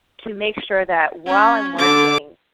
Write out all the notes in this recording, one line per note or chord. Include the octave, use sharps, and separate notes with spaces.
C#4
D3 D6